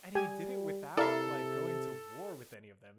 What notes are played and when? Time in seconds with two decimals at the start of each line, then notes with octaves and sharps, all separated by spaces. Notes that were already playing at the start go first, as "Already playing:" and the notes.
0.15 G3 G4 G#5
0.97 C3 E4 A4 A#4 D5 E5 F5